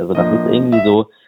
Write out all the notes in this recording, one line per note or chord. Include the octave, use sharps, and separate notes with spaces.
A2 F3 A#3 D4 D#5
E5